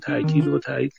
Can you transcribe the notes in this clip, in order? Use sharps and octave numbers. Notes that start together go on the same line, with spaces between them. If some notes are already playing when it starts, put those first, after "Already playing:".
D4
D#3
F4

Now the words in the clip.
تاکید و تایید